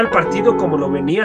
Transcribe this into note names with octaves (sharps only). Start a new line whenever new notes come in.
C#5
F#3 B4
C#3 A4
G#4
F#2 A4
F#2
F#3